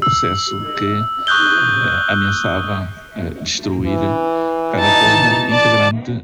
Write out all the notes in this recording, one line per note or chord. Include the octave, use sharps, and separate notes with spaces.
E6
C#6 D#6 F#6 G6 G7
E3
D#4 A5
D5 A5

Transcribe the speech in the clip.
processo que ameaçava destruir cada povo integrante